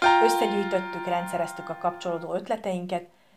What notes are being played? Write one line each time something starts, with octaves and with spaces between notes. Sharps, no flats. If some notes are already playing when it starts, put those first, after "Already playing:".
F4 G5 A#5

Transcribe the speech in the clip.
összegyűjtöttük, rendszereztük a kapcsolódó ötleteinket,